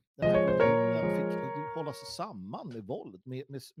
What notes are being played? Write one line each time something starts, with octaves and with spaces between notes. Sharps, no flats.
F3 G#3 D#5
C#5
C5
A#2 A#4 C#5
F3 G#3